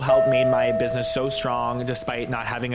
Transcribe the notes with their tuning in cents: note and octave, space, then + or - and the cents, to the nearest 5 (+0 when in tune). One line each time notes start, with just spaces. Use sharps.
E5 -15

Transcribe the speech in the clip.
help made my business so strong, despite not having